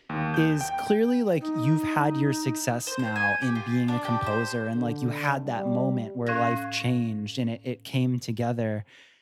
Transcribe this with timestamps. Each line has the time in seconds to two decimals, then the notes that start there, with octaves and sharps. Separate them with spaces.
0.09 D#2
0.34 G6
0.61 G5
1.41 D#4
2.87 C5
2.99 C5
3.16 G#5
3.42 G4
3.55 F4
3.88 D4
4.05 G4
4.26 C5
4.75 D3
5.44 G3
6.27 A2 C#4 F5 F#6 G#6 A#6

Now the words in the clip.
is clearly like you've had your success now in being a composer and like you had that moment where life changed and it, it came together.